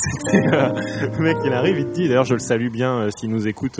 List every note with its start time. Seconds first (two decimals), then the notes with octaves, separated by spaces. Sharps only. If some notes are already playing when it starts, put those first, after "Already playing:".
0.20 D4
0.26 A2 C4 D#4
0.55 D#4
0.60 G3 A#3 D4
0.94 A2
1.28 G3 A#3 A#4
1.41 A4
1.51 G4
1.62 C3 D4 F4
1.96 D#3 G3 A#3
2.30 C3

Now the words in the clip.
Euh, le mec, il arrive, il te dit, d'ailleurs, je le salue bien s'il nous écoute